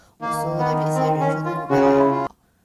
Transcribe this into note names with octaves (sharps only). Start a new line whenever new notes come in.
D#3 A#3
B3
C4
C#4
F4
C#3 F#4
F4
E4
F4